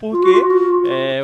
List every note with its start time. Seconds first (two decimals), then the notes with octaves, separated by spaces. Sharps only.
0.13 F4
0.23 F#4
0.33 F4
0.41 F#4
0.50 F4